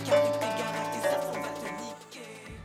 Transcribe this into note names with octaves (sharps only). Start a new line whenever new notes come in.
D3 D5
A3
D3
F#3 D5
D3
D3